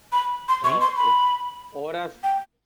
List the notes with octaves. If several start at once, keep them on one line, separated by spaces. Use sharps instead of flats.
B5
C6
C#6
C6
B5
G5